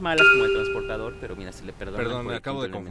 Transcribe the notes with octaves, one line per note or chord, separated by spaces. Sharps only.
G4 F6 D#7 F7